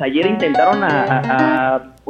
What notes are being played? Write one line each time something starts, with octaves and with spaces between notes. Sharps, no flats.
F#3
C#4
F#5
C#4
G3
C#3
A#3
D#4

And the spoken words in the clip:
ayer intentaron a,